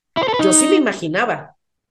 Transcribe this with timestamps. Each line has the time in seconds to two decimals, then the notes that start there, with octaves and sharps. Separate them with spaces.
0.17 E4
0.23 C5
0.28 A4
0.34 B4
0.39 D#4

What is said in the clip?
yo sí me imaginaba,